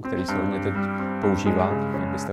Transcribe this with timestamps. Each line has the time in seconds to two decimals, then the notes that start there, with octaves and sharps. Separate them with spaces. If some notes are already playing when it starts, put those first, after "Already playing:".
0.05 C4
0.28 G2
0.52 G4
0.75 G3
0.99 C4
1.23 G2
1.46 G#3
1.70 C#3
1.94 C#4